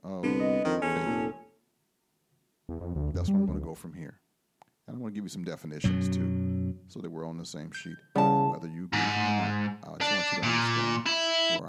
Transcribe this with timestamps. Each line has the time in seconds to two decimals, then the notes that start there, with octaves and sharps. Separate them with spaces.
0.23 C2 D3 B3
0.40 D#5
0.65 F2 D#3
0.82 E2 C#4 A4
1.06 F1 A#2
2.69 E2
2.81 F2
2.95 D2
3.14 F2
3.28 G3
3.48 D2
5.84 F#2 B2 F#3
7.74 G6
8.15 E2 C#3 G3 B3 A5
8.93 G#2
10.01 D4
10.43 A#2
11.06 E4